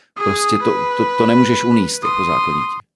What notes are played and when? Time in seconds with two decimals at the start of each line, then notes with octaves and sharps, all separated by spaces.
0.17 G#4 D#6
0.62 B4
2.03 C6 D#6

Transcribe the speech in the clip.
prostě to, to, to nemůžeš uníst jako zákonitě.